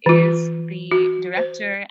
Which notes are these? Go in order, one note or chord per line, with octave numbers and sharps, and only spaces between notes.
E3 F4
F#4
C5